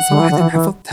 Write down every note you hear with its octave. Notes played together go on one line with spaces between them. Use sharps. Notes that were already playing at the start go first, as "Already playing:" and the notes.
Already playing: F#5
D3
E3
D3
F#3
E3
E3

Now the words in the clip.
صراحة حفظت